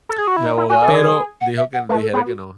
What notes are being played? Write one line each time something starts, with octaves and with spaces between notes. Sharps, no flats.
A4
G#4
F#4
E4
D#4
E4
F#4 G#5
A4
G#4
F#5
E5
F#5
A3 B4
A4
B3 G#4
F#4